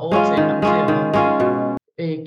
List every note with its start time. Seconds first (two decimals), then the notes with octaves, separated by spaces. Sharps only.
0.11 G#3 C#4 F4
0.37 D#3
0.62 G#3 C#4 F4
0.88 D#3
1.13 G#3 C#4 F4
1.40 B2